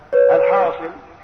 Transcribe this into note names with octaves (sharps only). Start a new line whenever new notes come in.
B4 C#5